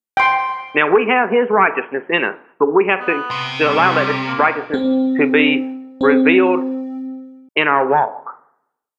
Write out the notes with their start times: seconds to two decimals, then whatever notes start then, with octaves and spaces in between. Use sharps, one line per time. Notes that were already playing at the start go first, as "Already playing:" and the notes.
0.17 G5 C6
3.00 B3
3.31 C3
3.66 G3
4.27 A#3
4.74 C4
6.01 C4